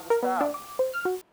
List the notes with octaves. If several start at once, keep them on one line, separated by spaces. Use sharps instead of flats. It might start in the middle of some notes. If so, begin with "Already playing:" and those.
A#4
B3
D4
D6
C5
F6
F#4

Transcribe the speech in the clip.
Gustavo.